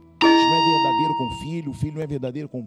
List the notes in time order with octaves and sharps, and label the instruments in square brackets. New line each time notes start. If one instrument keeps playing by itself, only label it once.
[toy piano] E4 G#4 D#5 [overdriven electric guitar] A#5